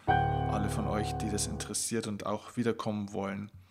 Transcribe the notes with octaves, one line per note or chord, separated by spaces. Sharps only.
D1 F#5 G5 G6